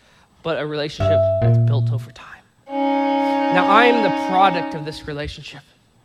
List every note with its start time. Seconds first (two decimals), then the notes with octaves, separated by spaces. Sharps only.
1.00 G2 E5
1.42 A#2
2.69 C#4 D#4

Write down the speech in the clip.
but a relationship that's built over time. Now, I am the product of this relationship.